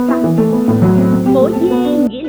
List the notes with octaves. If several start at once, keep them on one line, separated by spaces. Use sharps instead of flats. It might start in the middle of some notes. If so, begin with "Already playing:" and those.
Already playing: B3
E4
E3
A3
B3
A2
F#3
C4
C4
G4
A3
C4
B3
D4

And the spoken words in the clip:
săn mổ dê nghĩa